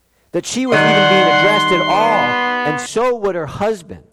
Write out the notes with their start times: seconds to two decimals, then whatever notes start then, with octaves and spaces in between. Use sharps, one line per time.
0.72 D#3 G3 D#5 F#5 C6
1.93 B3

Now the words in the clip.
that she was even being addressed at all, and so would her husband.